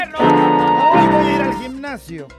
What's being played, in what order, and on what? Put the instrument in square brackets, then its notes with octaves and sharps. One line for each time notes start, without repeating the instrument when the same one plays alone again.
[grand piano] D3 F3 G#3 B3 D4 [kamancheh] A#5
[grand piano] C2 C3 E3 A3 D4